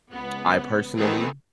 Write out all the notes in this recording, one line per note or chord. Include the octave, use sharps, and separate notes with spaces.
C#2 B3
D#3 E3 A3 B3 C4 G#4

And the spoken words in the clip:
I personally